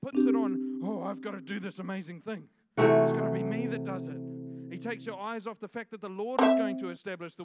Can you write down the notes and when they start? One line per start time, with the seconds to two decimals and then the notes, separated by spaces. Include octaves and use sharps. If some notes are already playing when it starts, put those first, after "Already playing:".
0.13 C4 D4 G4
2.77 C3 E3 A3 F#4
6.39 C4 E5